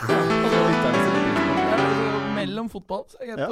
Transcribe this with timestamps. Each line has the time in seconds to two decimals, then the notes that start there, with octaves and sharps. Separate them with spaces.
0.09 E3 G4
0.30 A3 A4
0.52 E3 A3 A4
0.68 A4
0.73 B3 B4
0.93 G3 C#4 C#5
1.14 D4 D5
1.36 F#2 E4 E5
1.57 F#4 F#5
1.78 C#3 G4 G5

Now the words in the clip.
altså, Tror lytterne setter pris på. ja, altså, mellom fotball så er det greit Ja.